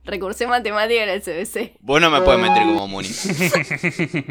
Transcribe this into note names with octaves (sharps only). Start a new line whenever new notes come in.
F#3
G#5
E4